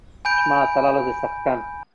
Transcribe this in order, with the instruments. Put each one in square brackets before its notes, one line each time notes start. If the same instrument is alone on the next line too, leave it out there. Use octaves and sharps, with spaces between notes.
[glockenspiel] G#5 B5 G6 D7